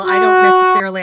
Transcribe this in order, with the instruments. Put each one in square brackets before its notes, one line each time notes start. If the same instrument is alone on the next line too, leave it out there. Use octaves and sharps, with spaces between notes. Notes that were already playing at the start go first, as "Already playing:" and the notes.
[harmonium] F#4